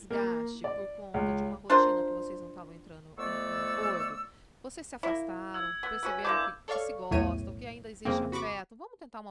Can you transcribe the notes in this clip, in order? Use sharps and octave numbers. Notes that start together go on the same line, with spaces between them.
A#3
D5
C#2
D4 F4 A#4 C5
F2 A3 B3 D5 C#6 E6
A#3 E4
E6 G#6
B3
C#4 F#4 B4
D3 E3 A#3 D6 G6
A4 C#5 D5 F5 C#6
B1 E2 A2 A3 C#5 D#7
F2 C#3 A#3 C4
F#4 B5 C#6 D6